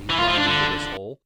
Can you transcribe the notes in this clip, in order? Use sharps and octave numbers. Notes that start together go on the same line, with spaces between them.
E3
F4
F3
D4
D3